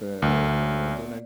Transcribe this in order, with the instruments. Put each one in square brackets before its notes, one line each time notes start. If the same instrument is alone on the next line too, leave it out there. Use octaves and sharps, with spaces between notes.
[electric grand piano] D2